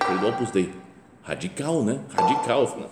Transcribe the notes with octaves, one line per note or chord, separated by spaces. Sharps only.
G4
A5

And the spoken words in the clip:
Eu falei, do Opus Dei radical, né? Radical.